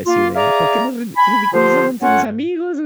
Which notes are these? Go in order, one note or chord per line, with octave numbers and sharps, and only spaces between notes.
A#3 F4
G#4 D5 E5 F5 A#5
G#5 B5
D3 F3 F4 G4 C5
C#4 F4 A4 C#5 F#5